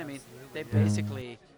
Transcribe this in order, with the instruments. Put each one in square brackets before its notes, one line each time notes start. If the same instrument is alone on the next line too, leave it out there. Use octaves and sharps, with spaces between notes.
[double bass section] G#2